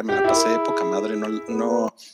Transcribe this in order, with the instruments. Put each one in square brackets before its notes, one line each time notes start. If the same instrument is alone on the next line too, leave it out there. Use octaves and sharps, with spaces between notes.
[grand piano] G4
[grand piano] E4 [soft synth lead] G#4
[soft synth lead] A#4
G#4
[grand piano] B3 [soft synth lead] G#4
[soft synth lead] B4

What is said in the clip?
eh, Me la pasé de poca madre. No, no,